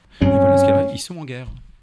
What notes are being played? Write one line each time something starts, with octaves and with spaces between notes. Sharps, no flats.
G2 F#3 C4 C#4